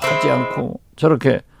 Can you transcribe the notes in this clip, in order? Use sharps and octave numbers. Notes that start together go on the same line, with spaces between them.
G#3 C4 E4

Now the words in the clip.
하지 않고 저렇게